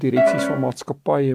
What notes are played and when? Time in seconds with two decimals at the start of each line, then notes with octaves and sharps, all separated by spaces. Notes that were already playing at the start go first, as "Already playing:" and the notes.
0.16 C#4 E5
0.26 B4 D5
0.38 C#4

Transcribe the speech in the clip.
direksies van maatskappye